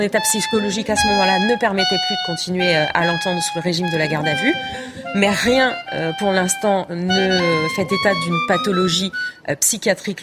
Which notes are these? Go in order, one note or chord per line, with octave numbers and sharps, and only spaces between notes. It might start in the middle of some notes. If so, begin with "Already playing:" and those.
A5
G#5
F#5
G5
G#5
G#5
G5
F5
E5
F5
F#5
F5
G5
F#5
G5
F#5
C6
C#6
C#6
D6
D#6
E6
F#6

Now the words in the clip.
état psychologique à ce moment-là ne permettait plus de continuer euh, à l'entendre sous le régime de la garde à vue. Mais rien, euh, pour l'instant, ne fait état d'une pathologie psychiatrique